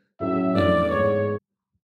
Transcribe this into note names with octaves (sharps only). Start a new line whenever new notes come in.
A2 F#3 C#4 F#4 E5
E3 A3 D4 D5
G#2 G#3 B3 C#5